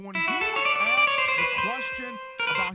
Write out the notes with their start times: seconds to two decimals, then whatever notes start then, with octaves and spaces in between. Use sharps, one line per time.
0.15 E4
0.28 F#4
0.41 A4
0.56 C#5
0.65 D5
0.76 D5
0.86 D5
0.97 D5
1.07 C#5
1.18 C5
1.28 C5
1.38 B4
1.58 C5
2.40 A#4
2.47 B4
2.55 C5